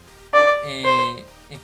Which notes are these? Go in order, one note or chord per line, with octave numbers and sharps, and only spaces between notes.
D5
C5